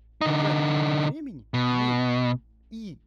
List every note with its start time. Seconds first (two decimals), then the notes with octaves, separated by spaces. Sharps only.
0.21 D3 D#4
1.54 B2